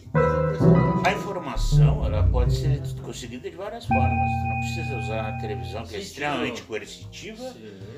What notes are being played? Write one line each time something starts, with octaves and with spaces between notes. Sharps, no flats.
D#2 B4 C5 E6
C2 C3 E3 F#3
B5 D#6
D1
D3
B1
F2
A#1
C3
F2 B2 A#3 G5 D#7